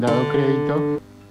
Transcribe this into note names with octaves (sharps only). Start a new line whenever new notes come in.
D3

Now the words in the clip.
dado crédito,